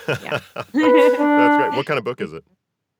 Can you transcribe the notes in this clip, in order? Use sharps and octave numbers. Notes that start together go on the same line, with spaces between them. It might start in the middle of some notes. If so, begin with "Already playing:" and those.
B4
D4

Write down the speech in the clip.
Yeah. that's great. What kind of book is it?